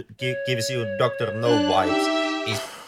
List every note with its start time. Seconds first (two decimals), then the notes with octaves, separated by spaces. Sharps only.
0.19 C#5
1.46 D4 F#6
1.82 D#4 G4 E5